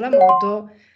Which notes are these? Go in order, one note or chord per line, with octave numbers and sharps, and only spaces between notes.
C#5
F#5
C6